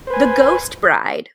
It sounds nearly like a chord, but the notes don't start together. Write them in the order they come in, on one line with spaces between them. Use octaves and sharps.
C5 B4 G#5